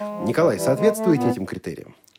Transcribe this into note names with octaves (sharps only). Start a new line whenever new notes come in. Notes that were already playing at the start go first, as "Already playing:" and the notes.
Already playing: G#3
F3
A2 G3
E3 G3
B2 G#3
A3
A#2 B3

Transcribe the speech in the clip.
Николай, соответствуете этим критериям?